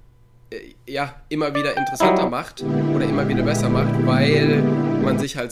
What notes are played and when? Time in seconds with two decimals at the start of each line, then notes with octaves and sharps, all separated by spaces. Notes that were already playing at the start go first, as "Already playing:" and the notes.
1.55 D5
1.77 G5
2.00 F#3 G3 D#4 E4
2.56 A#2 D3 G#3 B3 E4 G4